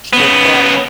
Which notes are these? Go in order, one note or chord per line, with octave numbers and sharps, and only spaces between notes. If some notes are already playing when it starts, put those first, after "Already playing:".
C#3 B3